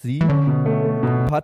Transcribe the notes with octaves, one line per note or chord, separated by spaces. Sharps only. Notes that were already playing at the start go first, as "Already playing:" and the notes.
E3
D3 C#4
B2
A3
A3
B2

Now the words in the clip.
sie, ein paar